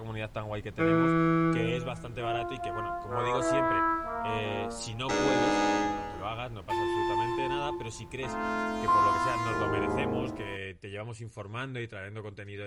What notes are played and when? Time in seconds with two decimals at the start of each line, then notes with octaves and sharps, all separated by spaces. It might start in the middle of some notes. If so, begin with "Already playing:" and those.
0.79 E3
2.19 F4
2.58 F4
3.08 B2
3.38 E4
4.05 A#3
4.42 A#2
5.09 G#2 B2 D4 G#4
6.70 F4 A5
8.23 A3 C4 D#4 F4
8.88 B3 E4 C6
9.47 D#2 G#2